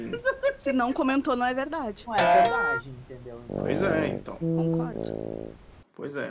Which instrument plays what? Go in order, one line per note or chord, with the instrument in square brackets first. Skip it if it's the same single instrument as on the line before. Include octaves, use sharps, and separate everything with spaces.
[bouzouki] F3 C#4 D4 E4
A#4
[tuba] G1
E3
A1